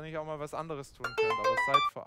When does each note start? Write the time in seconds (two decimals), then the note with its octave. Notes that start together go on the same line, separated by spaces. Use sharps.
1.04 F6
1.18 A4
1.30 C6
1.44 C5
1.57 B5
1.74 D6